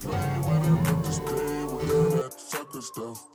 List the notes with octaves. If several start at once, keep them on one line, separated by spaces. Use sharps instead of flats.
G2 C#3 G4 F#5
D#3 G3
F2 A2 C#3 E3 F3 G3
D3 F#4
D4 F4 G4 A4
D3 E3 F3